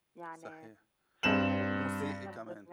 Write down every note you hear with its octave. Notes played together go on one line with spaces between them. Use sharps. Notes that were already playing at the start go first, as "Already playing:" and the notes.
G2 C4 E7 F#7